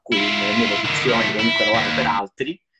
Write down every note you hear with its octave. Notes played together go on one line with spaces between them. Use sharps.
E4 F4
D3 D#3
F3 A3
E4
D#2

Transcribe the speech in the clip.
qui, nelle mie posizioni, comunque lavorare per altri